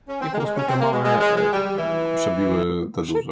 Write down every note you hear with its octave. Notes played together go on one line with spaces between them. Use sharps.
C#4
C4
G#3
A#3
G#3
C#4
C4
A#3
G#3
G#3
G#3
G#3
G3
E3